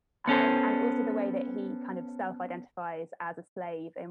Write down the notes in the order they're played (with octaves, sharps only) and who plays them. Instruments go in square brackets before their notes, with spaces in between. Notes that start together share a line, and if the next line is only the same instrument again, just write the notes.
[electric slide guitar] B3 C#4 A4 C5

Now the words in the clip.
um, and also the way that he kind of self identifies as a slave in